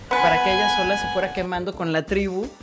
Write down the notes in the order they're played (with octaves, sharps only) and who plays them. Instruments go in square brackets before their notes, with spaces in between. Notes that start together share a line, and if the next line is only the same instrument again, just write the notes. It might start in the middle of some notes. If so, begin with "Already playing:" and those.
[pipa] B3 B4 [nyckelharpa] F#5 G#5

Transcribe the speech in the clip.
para que ella sola se fuera quemando con la tribu,